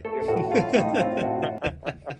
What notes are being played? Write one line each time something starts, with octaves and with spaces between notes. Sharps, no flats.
A3 A4
A2 F#4
A3 F4
A2 D#4
C4 F4
A2 F#4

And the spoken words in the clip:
entiendo.